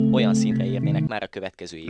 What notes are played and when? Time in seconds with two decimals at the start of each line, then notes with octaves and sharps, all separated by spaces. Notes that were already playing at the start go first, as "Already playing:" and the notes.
Already playing: C#3 A3 C4
0.18 A3
0.51 C3
0.83 D#3